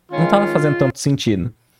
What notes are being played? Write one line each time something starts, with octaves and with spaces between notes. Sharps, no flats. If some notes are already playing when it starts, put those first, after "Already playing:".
D#3 G#3 C#4 F4